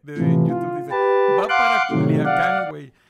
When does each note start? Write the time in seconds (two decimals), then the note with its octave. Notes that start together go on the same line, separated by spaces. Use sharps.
0.18 A2 C3 E3 F3
0.50 F4
0.91 G4 B4 A5
1.49 F5 F#5 C6 D6 F#6
1.91 A2 C3 D#3 F#3 A3
2.25 D5 F5 F#5